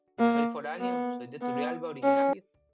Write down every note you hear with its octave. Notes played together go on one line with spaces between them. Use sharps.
A#3
B3
B3
C#4